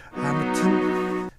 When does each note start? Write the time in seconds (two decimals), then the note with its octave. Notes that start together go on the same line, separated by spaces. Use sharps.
0.13 F#3 B3 D#4 F#4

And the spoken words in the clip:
아무튼